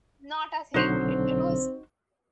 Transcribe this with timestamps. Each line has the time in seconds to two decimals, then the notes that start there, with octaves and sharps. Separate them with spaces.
0.74 B1 D3 F#3 C4 D#4 F#4 C5